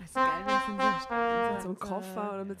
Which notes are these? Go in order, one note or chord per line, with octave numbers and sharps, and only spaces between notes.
C4
C4
C4
A#3